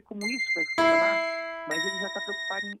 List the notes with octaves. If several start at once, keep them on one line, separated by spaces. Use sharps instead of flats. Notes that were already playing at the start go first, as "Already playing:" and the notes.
C7
E4
A#6